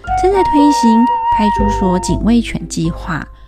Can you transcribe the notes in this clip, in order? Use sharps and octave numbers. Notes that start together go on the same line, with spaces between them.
F#5
A#5